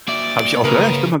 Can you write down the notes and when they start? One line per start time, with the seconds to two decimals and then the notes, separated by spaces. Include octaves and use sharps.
0.08 A#3 F#4 D5 E5
0.64 C#3 B3 A#4